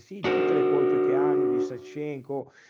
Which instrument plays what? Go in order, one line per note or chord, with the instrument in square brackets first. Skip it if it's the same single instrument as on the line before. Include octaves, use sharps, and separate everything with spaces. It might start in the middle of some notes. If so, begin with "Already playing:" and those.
[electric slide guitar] D4 F#4 A#4 C5